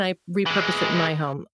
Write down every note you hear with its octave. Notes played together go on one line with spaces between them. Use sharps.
E3 G#3